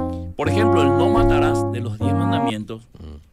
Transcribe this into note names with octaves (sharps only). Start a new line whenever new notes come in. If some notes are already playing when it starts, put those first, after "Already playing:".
Already playing: F2 C4 D#4
G2 C#4 F4
G2
G#2
G2 A#3 C#4
G#2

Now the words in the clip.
por ejemplo, el no matarás de los diez mandamientos, Mm.